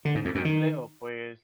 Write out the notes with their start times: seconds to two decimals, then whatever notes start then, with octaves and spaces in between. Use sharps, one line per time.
0.05 D3
0.15 G#2
0.25 F2
0.35 F#2
0.45 D#3